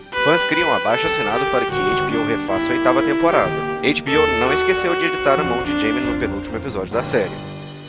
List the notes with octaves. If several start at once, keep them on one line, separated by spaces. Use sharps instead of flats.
B4
B4
A4
G4
F#4
D4
E4
G4
A4
F#4
F#4
D4